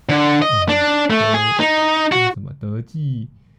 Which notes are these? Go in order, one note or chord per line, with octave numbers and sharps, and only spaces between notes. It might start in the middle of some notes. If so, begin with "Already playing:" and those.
D3
D#5
D4
A3
G#4
D#4
F#4